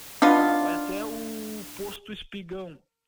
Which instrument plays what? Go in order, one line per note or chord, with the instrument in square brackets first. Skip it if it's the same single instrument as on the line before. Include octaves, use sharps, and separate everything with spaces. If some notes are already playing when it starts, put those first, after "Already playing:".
[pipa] B3 D#4 F4 [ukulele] D4